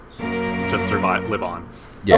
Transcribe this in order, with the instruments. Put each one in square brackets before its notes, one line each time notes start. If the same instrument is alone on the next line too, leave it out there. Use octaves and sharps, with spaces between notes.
[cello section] F#2 A#3 A#4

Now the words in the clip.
just survive, live on. Yeah.